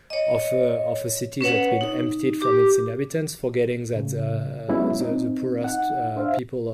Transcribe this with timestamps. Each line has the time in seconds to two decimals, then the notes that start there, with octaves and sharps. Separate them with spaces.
0.10 C#5 D#5
1.41 C#4 B4 C#5 F#5
1.81 D#4
2.41 G4 D6
3.94 A2 C#3
4.69 F#3 G#3 B3 C#4 E4
5.00 C4 D#4
5.60 D#4 F#5
6.16 D4 C5 E5 F5